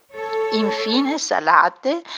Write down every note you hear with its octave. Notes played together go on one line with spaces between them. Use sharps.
A4 C#5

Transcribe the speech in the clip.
Infine salate,